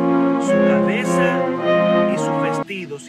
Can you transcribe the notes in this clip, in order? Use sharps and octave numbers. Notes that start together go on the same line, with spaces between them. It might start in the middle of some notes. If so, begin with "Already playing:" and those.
Already playing: F3 A#3 C#4
F3 G#3 C4 C#5
F3 C4 C#5
F3 G#3 C4 D#5
D#3 A#3 C#4